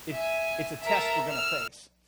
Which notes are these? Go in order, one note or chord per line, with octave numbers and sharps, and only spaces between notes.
E5 G#5
A4 A#4 E5 A#5
E6 F6